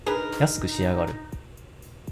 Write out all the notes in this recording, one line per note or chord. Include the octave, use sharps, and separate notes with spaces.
D4 D#4 G#4 A#4 B4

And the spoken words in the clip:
安く仕上がる。